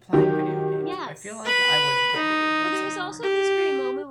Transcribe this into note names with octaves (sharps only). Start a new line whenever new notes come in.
D#3 F#3 G4
B4 B5
D#4
G4